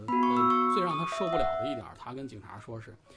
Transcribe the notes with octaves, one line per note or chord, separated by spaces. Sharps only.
B3 F#4 B5
C#6
E6
C#6
C#6
D#6
E5
E5
F#5